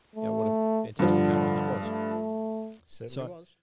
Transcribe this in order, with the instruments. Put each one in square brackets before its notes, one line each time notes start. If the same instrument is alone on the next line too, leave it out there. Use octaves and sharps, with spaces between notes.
[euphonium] A3
[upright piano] G2 F3 [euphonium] D3
[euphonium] A3